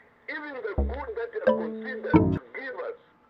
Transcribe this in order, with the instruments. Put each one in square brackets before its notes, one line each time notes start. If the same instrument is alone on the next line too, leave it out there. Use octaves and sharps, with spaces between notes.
[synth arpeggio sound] C#2
[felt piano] A3 [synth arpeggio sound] C5 D5 B5
[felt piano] A1 F#2 D#3 [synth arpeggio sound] D#4 E4 A4